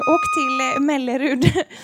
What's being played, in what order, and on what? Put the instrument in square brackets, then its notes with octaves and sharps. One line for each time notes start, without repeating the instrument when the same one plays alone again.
[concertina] D#6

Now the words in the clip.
åkt till Mellerud.